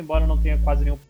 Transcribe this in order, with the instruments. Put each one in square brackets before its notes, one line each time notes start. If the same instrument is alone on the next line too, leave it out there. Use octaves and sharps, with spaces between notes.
[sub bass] A1